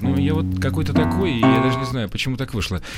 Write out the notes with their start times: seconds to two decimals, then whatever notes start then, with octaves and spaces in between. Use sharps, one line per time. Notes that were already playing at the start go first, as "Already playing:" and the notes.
0.04 F#2
0.95 E2
1.43 C3 C#6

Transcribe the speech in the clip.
Ну, я вот какой-то такой, и я даже не знаю, почему так вышло.